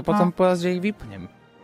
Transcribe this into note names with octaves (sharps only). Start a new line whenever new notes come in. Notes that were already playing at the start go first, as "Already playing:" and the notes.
G#3